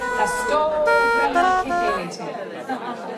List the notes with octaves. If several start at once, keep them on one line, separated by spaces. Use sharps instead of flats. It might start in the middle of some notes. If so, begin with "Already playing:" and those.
Already playing: B4
A#4
F4
F#4
F4
C#5